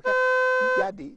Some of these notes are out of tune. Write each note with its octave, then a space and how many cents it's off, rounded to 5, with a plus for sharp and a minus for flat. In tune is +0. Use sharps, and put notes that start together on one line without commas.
C5 -40